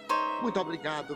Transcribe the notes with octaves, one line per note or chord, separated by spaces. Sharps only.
D#4 C5 C#5